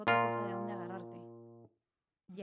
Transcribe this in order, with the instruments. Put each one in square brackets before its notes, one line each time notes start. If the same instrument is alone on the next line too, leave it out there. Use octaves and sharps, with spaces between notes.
[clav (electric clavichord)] A#2 F4 A#4